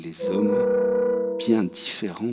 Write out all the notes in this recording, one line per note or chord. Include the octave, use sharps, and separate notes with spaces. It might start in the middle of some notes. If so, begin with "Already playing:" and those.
G3 A#3 E4 A#4 B4